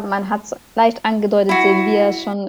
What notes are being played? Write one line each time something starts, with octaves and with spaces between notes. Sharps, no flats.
E4 F#4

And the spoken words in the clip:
Man hat es leicht angedeutet, sehen wir schon